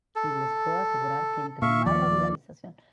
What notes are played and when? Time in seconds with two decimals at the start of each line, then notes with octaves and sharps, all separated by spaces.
0.16 A4
1.62 A#2 E5 F5 C#6
1.86 D#2 F3 D5